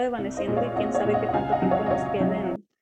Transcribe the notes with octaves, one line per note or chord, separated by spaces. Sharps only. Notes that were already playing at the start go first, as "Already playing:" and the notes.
C2
C5 D#5
A#2 G#3
C#5 F5
C2 D#5 F#5
C#5 F5
A#2 G#3
D#5 F#5
F#5
C#2 F5 G#5
D#5 F#5
C3 F#3
C#5 F5
D#5
C#2 C#5 F5
C3 F#3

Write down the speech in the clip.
desvaneciendo y quién sabe qué tanto tiempo nos queden